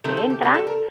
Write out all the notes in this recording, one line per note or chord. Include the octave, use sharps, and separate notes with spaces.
C3 D#3 A3 A#4
A4
G4
C3 G3 F4
A4
A#4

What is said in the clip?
que entran,